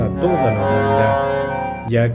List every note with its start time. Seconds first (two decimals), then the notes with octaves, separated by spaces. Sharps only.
0.13 C#3
0.24 C3 A#4 E5 G5
0.55 C#3 C5
0.86 G5 A#5
1.16 C5
1.47 G5 A#5